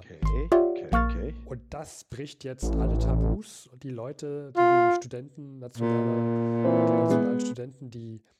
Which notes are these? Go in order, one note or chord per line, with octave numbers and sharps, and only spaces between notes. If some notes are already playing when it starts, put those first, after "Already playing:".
G#1 C6
F4 G4 C#5 D5 E5 F#5
A#1 A#3 C#6 F6 A6
A1
F4
A#2
E3 C4
G#3 B3